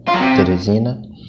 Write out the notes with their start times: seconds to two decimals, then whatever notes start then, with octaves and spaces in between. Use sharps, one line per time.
0.08 F4
0.14 F#3
0.20 C3